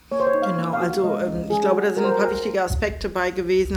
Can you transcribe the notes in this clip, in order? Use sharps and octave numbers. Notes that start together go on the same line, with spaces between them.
A#3 C#5
C5
C#5
D#4
F5
A#3
F5
F#4
G#3 D#5
C#4
G#3 G#4
F#4
F#4 A#4
C5
A#4
F#4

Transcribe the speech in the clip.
Genau, also ähm, ich glaube, da sind ein paar wichtige Aspekte bei gewesen.